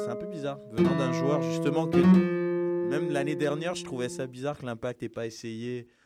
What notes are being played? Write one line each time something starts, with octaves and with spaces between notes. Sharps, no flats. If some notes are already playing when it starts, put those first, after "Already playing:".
Already playing: G#3
F3
E3
F3
F#3
F3